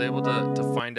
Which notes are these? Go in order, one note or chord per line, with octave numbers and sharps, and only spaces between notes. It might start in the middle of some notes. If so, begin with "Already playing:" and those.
Already playing: C#3 G#3 B3
B4 D#5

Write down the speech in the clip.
able to to find